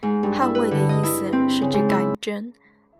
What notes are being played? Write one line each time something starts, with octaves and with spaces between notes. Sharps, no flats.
G#2
G2
E4
B4
D3
D#5
E4
C4
C#3
G#2
E4